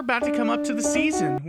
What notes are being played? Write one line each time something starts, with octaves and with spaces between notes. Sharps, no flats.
D4
D4
D#4
F#4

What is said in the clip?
about to come up to the season.